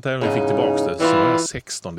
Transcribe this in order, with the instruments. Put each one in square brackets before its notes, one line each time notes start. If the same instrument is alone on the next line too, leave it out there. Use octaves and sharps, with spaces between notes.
[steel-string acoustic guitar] E2 G#2 D#4 [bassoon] C#3
[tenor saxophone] E3 [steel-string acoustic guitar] G3 E4 F4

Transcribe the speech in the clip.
tävlingen vi fick tillbaka det så var jag 16